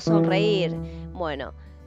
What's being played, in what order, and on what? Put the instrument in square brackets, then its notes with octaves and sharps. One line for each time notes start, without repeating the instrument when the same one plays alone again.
[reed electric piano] E3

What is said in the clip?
sonreír. Bueno,